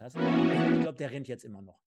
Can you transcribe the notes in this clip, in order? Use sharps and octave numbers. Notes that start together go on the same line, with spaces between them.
E3 A#3 B3 C#4 E4 F#4